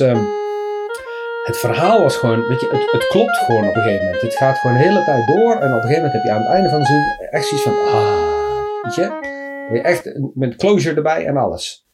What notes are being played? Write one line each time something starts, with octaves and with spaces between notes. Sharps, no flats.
G#4
A#4
C5
A#4
C5
A#4
G#4
A#4
C5
C#5
F5
F#5
G#5
D#5
F5
D#5
D#5
C5
C#5
G#5
G#5
F#5
F5
F#5
F#5
G#5
G#4
F4
F4
D#4
C#4
D#4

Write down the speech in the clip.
ehm, het verhaal was gewoon, weet je, het, het klopt gewoon op een gegeven moment. Het gaat gewoon de hele tijd door. En op een gegeven moment heb je aan het einde van het seizoen echt zoiets van, ah, weet je. Echt met closure erbij en alles.